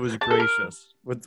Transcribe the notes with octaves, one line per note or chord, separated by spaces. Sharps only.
A5
A4
A#4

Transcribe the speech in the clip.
was gracious. What,